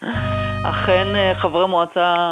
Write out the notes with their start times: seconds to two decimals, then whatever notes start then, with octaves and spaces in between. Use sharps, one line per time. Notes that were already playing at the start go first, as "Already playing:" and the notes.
0.13 G1 G2 B2 D#5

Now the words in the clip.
אכן אה, חברי מועצה